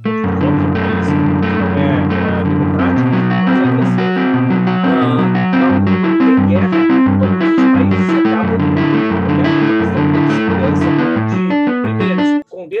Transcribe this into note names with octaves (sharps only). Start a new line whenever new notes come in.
A3
F#2
D3
F#2
A3
F#2
D3
F#2
A3
F#2
D3
F#2
A3
F#2
D3
F#2
C4
B2
F#3
F#4
C4
B2
F#3
F#4
C4
B2
F#3
F#4
C4
B2
F#3
F#4
C4
G2
F#3
E4
C4
G2
F#3
E4
C4
G2
F#3
E4
C4
G2
F#3
E4
A3
F#2
D3
E4
A3
F#2
D3
E4
A3
F#2
D3
E4
A3
F#2
D3
E4
B3
A2
F#3
D4
B3
A2
F#3
D4